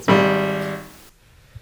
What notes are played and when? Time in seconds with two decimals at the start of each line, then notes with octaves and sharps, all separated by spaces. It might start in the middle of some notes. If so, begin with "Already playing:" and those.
0.08 G#1 G3